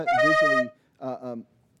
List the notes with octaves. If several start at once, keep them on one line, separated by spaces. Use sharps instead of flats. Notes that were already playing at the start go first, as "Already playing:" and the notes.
F5
F#5
D#5